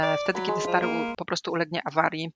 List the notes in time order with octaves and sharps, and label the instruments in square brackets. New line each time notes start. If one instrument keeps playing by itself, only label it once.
[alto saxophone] D5
[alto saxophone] F#3 [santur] B5
[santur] G#3
[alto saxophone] F3
A#3